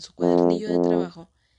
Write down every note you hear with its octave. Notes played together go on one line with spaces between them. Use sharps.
F2
F2